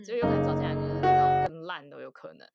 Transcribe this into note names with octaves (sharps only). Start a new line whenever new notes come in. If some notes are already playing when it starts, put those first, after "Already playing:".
F#1 F#2 C#3 A#3 D#4
F#4